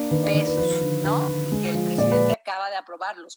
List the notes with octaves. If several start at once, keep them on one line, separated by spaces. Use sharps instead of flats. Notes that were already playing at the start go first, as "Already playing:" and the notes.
Already playing: A#3 D4 D5
D#3 B4
D5
D#3
B4
F3 B4
D3
D3 B4
D3
G#3
F3
A#2 D5
B4